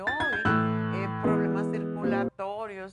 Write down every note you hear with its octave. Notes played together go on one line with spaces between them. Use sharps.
A6
G#6
G6
A2 E3 A3 E6 F#6
E3 G#3 B3
A#2 G3 C4